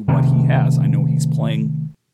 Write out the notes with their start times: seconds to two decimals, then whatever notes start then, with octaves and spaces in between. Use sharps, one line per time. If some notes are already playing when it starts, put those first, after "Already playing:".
0.08 C3 D#3 A3